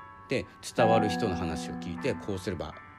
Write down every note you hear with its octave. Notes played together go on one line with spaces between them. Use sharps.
F3 B3 B4 F#5 G5 G#6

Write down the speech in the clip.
で伝わる人の話を聞いてこうすれば